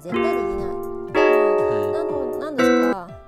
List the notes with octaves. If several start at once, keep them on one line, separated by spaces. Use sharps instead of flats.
A#3 F4 G4
D#4 F#4 G#4 C#5 D#5 A5
B3 E4 B4 C5 E6 B6